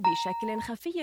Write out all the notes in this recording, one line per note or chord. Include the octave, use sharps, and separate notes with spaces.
A#5